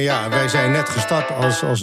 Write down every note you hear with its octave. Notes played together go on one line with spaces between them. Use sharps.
A3 G4
D4 E4
B2 D4
B2
A3
C3
E3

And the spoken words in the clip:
ja, wij zijn net gestart als, als